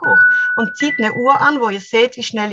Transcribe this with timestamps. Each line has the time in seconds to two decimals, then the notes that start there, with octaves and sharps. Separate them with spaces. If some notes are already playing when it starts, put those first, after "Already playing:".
0.04 F#6
0.80 B6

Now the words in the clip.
hoch und zieht eine Uhr an, wo ihr seht, wie schnell